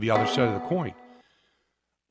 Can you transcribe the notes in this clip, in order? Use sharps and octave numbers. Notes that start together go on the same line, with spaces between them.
B3